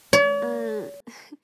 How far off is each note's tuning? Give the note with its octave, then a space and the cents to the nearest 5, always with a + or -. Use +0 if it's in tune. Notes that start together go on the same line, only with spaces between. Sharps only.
C#5 +45